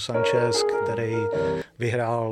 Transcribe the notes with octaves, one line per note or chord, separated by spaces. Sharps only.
A#4 C#5
A#4
G#4
A#4
A#4
C2 C3 E3 G3 A#4 C#5